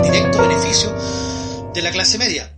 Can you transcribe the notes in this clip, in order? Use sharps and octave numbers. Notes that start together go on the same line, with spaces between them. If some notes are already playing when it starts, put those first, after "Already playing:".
Already playing: G1 F2 C3 F3 D5
C#5
C#5
A#4